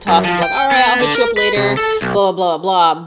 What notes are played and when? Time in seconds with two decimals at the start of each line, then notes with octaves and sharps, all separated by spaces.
0.08 F#2
0.24 F3
0.43 G5
0.71 B3
1.01 D3
1.15 A#4
1.37 B4
1.56 C3
1.77 A4
2.02 B1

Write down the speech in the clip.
talk and be like, all right, I'll hit you up later, blah, blah, blah, blah.